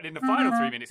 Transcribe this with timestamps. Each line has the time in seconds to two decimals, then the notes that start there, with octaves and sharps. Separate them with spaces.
0.22 C4
0.37 C4
0.51 A#3